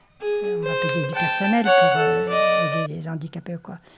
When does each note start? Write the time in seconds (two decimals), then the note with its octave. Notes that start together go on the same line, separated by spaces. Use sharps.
0.21 G#4
0.63 C5
1.15 G5 A5
1.64 C#5 F#5
1.97 A4
2.29 D5 D#5